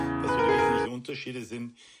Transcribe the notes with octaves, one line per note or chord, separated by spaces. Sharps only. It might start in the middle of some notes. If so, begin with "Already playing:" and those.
Already playing: E2 C#3 E3
B4
A#4
G#4
A#4